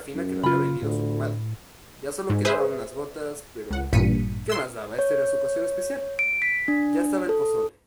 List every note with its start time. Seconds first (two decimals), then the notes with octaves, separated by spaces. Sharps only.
0.15 F#2
0.43 C#3 F4 B5
0.82 D2 A2
2.30 G#2
2.45 G#4 B4 C5 E5 D#6
3.71 C#2 F#5
3.93 A1 G2 A#2 B6 C#7 D#7
4.50 C6 E6
4.99 C#5
6.19 D7
6.42 B6
6.68 D4
7.29 A4